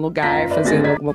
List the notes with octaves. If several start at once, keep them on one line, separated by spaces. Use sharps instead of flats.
F#1 F4 A#5 A#6 B6
B4 D5 E5
G#1 D2 F#4 G#4 A6 A#6
D5 D#5 A#5 G#6 B6